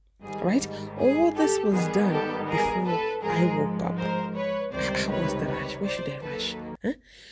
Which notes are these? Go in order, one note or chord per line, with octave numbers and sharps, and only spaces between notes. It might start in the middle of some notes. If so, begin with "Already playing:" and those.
G#2 D#3 G3 G#4
G#4
G4 A4
G#2 D#3 G3 B3 G#4
G4 A4
G#4 A#4
A4 B4
G#2 F3 G#3 G#4 A#4
A#4 C5
B4 C#5
C#2 C3 D#3 G3 C5 D5
B4 C#5
B4 C#5
C5 D5
D#2 D#3 F#3 A#3 A4 B4